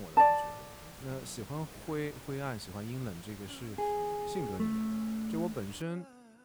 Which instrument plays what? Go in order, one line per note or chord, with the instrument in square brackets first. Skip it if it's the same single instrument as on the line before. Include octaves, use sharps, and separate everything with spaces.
[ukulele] D5 A5
[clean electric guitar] G#4
A3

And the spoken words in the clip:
我倒是觉得，那喜欢灰灰暗，喜欢阴冷，这个是性格里面的。就我本身。